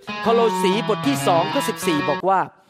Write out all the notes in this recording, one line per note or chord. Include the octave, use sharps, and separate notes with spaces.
G#3
G3
F#3
E3
C#3
C#3
D#3
E3
F#3
F#3